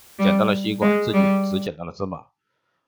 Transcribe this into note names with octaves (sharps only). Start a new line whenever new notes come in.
G3
G#3
G3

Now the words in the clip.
捡到了西瓜，自己只捡到了芝麻，